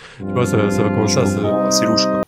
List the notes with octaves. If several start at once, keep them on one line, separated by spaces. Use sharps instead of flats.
G2 F3 C4 F4
C3 G3 D#4 C5 D#5